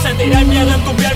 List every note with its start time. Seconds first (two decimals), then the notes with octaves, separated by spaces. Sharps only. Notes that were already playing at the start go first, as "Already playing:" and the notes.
0.24 C#4
0.49 E5
0.62 A#2